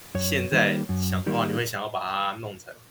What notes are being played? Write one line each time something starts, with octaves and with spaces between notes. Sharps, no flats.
F#2 C#5
D#3 G3 A#3
F#2
D#3 G3 A#3